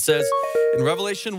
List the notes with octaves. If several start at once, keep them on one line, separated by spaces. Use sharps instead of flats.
A#4
C#5
C#6
D#5
A#4